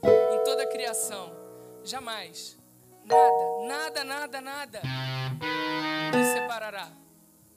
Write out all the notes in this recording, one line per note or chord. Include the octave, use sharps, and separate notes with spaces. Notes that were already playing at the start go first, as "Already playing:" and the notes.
A4 B4 E5 F#5
A#4 D#5 F#5 A#5
C3
D#3 B4
D#4
B3 A5